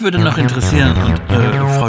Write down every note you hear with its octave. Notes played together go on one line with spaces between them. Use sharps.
A2
B2
F#2
E2
E2
F#2
E2
G2
B2
C#3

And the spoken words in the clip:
würde noch interessieren, und äh, Frau